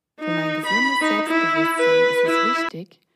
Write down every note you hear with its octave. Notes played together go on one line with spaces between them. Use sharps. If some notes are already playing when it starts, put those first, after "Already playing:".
D#4
B5
D#4
E4
B4
E4